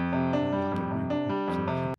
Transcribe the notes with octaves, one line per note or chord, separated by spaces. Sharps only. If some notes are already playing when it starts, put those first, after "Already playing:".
Already playing: F2
C3
D4
G3
F2
C3
D4
G3
F2
C3